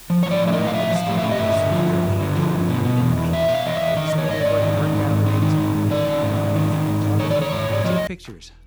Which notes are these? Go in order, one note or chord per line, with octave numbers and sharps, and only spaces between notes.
F3
C#5
F3 D5
A2
E5
D#5
A2
F5
F3 E5
F3
F5
A2
A2 E5
D#5
G2 E5
D3
F3
G2
G2
D3
F3
G2
B2
B2
E2
E2
B2 E5
B2
F5
E2 D#5
E2 E5
D#3 D#5
D#3
C#5
G#2 D#5
G#2 D5
D#3
D#3
G#2
G#2
D#3
D#3
G#2
G#2
D#3 D5
D#3
G#2
G#2
D#3
D#3
G#2
G#2
D#3 C#5
D#3 D5
C#5
G#2
G#2 D5
F3 D#5